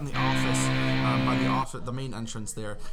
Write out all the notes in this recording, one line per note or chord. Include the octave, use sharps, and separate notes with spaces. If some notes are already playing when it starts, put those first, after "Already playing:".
C2 C3